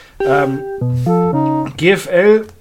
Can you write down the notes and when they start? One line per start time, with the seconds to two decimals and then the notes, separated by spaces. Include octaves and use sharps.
0.20 G4
0.81 B2
1.06 F3 A4
1.33 C#3 D#4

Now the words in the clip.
Ähm, GFL,